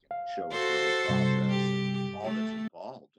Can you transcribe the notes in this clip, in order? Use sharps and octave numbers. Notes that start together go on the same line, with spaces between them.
F5
F#4 A4 C5
G2 C3 G3
G4
A3